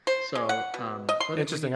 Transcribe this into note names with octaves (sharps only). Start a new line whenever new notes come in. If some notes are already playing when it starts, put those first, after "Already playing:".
C5
G#3
F#5
B2
D#5
C6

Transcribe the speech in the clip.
So, um, so I interesting.